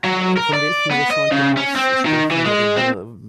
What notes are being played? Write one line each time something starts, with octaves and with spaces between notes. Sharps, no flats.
F#3
A#4
D5
B3
D#5
C#3
C#4
C4
D#3
E3
G#3
C4